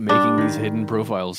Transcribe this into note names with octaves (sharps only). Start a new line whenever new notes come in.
G3 D4
D#3